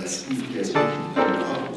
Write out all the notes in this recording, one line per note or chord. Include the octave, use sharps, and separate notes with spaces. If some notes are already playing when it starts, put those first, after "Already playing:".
D3 G#4 A4 D5 A5
C4 D4 A4 A#4 G5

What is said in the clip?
la signification qu'il donnera aux